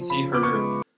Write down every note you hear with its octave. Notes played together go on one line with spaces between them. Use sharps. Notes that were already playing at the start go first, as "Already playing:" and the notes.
Already playing: F3
C#3 B5
B3 D6
C#6
G#3